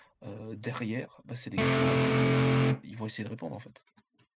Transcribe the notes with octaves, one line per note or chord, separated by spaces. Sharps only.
C3 A3